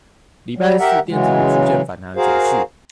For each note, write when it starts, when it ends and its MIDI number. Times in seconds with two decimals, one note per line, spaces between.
0.57 0.77 54
0.57 0.77 55
0.79 0.99 67
0.79 0.99 70
0.79 0.99 76
0.79 0.99 78
1.08 1.81 49
1.08 1.81 52
1.08 1.81 54
1.08 1.81 56
2.16 2.62 66
2.16 2.62 68
2.16 2.62 70
2.16 2.62 72
2.16 2.62 77